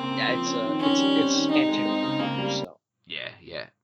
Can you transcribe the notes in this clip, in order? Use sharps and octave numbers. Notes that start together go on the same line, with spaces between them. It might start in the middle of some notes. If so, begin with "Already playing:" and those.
Already playing: C#3 A#3 C4
C#3
F3
C#4
D#3
D#3 C#4
G3
C4
D#3
D#3 D#4
G#3
C4
C#3
C#3 A#3
G3